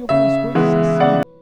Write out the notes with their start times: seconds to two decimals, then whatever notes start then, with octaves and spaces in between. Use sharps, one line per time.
0.09 C#3 E5
0.55 E3 G#3 B3
1.00 C#3 D5 F#5